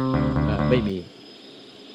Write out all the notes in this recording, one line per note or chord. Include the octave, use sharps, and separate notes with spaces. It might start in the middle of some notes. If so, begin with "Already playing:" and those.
Already playing: C3
D2
D2
D2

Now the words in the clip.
เออไม่มี